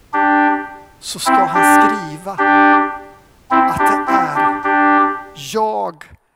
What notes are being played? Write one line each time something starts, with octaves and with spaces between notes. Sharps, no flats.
D4 G4
C4 E4
D4 G4
D4 G4
C4 E4
D4 G4
C4 E4
D4 G4
D4 G4